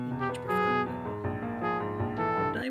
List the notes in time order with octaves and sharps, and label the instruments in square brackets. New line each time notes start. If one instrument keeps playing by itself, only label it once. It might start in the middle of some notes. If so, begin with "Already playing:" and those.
Already playing: [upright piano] B2
E2
[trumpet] G4
[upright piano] B3
[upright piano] F#3 [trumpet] G#4
[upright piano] B2
E2
G#2
A#1
A#3
[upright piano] F3 [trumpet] G#4
[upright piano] G#2
A#1
[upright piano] E3 [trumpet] A4
[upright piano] G2